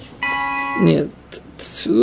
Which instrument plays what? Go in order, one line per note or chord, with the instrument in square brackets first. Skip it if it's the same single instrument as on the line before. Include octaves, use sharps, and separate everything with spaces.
[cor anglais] C#4 [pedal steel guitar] B5 [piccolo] B6 [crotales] D#7